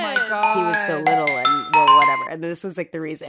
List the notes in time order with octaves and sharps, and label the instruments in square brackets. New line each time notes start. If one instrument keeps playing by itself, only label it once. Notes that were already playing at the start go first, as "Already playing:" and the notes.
[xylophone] F#6
A5
G#6
F#5
C7
E6
A#5
C6
C7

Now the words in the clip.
my god. he was so little and well, whatever. And this was like the reason.